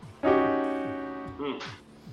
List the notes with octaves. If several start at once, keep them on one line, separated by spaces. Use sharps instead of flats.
C#4 D#4 F#4 G4